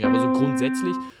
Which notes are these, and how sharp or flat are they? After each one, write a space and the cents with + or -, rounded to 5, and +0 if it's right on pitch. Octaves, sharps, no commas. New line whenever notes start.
C4 -15